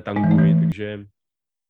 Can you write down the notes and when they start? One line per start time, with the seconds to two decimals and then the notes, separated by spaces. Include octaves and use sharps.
0.16 G#3
0.24 E3
0.31 A3
0.38 E3